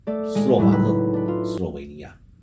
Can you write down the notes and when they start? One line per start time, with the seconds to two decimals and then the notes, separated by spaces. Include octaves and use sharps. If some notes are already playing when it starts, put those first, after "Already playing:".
0.07 A3 A4 D5
0.35 D#1 G#3 D7 D#7
0.57 A2 F#3 G3 E4
0.71 C#2 F#3 D#4 B4
1.14 D4 B4
1.26 E4 F4